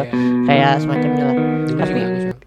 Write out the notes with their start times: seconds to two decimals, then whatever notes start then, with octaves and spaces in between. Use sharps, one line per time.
0.13 B2
0.54 D#3
0.96 B3
1.37 D#3
1.79 F#3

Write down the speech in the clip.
Iya. Kayak semacamnya lah. Dulu Tapi sih bagus ya.